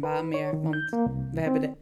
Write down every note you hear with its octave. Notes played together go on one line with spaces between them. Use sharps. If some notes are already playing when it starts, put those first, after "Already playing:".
B4
C#5
D#3
G6
A#3
C2
C4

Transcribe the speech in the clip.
baan meer, want we hebben de